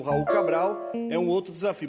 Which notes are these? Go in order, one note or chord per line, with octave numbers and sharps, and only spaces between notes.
D2 G5
F4 C#5 D5 E5 F5
A#3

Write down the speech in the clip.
Raul Cabral, é um outro desafio.